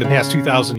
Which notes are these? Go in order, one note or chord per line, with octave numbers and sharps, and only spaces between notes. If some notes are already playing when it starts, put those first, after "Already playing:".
C#3